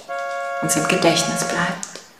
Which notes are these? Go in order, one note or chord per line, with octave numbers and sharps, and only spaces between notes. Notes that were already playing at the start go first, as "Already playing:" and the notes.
C#5 F5